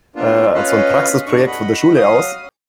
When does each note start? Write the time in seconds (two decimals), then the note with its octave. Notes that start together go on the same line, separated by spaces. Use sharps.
0.16 A#3 B3 D4 F4
0.54 C#4 F4 B4 D#5 F5
1.26 F2 A2 D4 C#6
1.47 D#5 F#5 B5
1.97 F#3 F5 D#6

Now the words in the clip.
äh, so ein Praxisprojekt von der Schule aus.